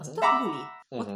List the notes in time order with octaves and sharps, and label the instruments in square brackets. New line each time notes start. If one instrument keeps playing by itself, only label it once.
[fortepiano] E5 F#5 A#5 B5 D6 E6